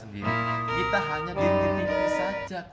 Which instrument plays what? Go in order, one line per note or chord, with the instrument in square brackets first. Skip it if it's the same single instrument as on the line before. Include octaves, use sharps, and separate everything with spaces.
[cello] A#2 E4 [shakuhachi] D#6
[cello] A#4
[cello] F#2 D#4 [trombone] G3 [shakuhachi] D5
[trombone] D#4 [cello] A#4 B4